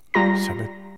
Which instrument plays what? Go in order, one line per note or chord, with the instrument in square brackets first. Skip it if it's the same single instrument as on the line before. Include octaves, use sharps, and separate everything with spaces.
[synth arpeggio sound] G3 F4 A#5 A#6